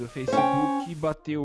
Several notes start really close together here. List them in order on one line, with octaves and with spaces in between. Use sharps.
C5 C#4 G5